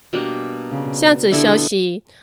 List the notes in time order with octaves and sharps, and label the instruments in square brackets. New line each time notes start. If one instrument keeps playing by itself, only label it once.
[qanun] B2 G3 A#3 D4
[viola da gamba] C#3
[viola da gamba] D3 [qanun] G3 B3 E4 A4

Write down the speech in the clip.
下则消息。